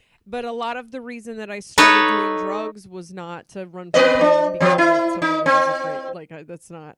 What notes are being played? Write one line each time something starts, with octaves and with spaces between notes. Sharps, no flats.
D#4 A4 B4 C#5
B3 B4 D#5
D4
F3 C4
E4
D#4
C4